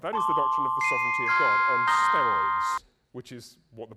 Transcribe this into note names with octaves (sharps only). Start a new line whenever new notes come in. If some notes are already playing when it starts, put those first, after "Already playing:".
A5 C6 D6
C7 D#7
C6 F6 G#6 C7
A#5 C6 D#6 G6 A#6 G7